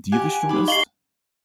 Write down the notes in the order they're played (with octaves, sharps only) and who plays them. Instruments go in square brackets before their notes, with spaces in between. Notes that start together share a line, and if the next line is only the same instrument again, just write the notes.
[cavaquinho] G4 F#5 G#5
[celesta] D#4 G4 [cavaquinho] B5 D6
[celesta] D#5 F5 C#6 [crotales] C7 F#7 G7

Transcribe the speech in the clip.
die Richtung ist.